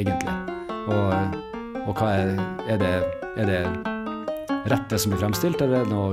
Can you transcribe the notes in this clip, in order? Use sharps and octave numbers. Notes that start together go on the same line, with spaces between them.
C4
F#3
F4
A3
F4
D#3
A4
A#3
C4
D#3
F#4
F#3
A4
C4
C#5
F#4
F#4
A3
A3
D#4
D#5
C#4
C#4
A4
F#4
F3
A4
C4